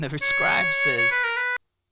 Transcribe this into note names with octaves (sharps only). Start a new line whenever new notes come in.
C#5
C#5
B4
A#4
B4